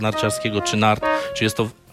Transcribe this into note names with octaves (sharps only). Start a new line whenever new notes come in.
D#4 D#5
F4
D#4 C#5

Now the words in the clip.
narciarskiego czy nart, czy jest to